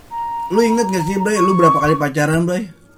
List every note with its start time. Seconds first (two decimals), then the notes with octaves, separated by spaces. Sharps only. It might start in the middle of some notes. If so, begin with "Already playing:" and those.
0.11 A#5
1.36 C#6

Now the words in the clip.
lu inget gak sih Bray lu berapa kali pacaran Bray?